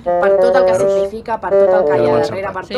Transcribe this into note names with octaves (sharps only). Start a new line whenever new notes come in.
F3
G3
F#3
F#3
G3
G3
F#3
D3
D3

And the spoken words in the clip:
per tot el que Veus? significa, per tot el que Ja hi ha darrere, per Sí.